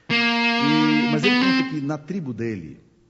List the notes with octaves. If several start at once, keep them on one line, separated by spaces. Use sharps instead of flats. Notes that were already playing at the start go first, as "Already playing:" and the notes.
A#3
B3
C4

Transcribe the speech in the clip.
E, mas ele conta que na tribo dele,